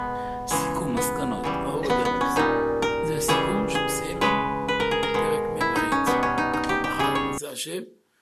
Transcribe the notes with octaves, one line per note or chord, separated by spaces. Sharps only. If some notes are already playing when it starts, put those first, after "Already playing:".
Already playing: B2 G#3 B3
C#3 E3 G#3
B3
C#3 E3 G3
B3
B3
C#4
A#2 G3 D#4
A#4
C#3 E3 G3 G#4
G#4
C#3 G#3 B4
B4
A#4
G#4
A#4
B2 G#3
E4
D#4
C#4
B2 G3 B3
C#4
D#4
D#4
G4
G4
C#3 G3 G#4
C#5